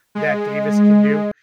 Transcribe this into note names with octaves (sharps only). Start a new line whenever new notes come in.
G#3